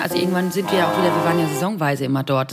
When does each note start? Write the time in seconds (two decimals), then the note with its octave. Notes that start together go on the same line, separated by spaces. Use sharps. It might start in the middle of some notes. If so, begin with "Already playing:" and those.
0.10 F3
0.65 G#2 E4 F4 C5 G5
1.20 G4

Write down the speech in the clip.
Also irgendwann sind wir ja auch wieder, wir waren ja saisonweise immer dort.